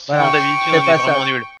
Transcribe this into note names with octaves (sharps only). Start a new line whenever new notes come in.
G5 C#6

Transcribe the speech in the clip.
Sinon, Voilà. d'habitude, on est ça. vraiment nul.